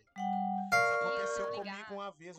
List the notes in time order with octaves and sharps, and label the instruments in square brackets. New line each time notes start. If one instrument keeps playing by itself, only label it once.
[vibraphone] G3 F#5 G5
[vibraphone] A#4 D5 C#6 [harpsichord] F5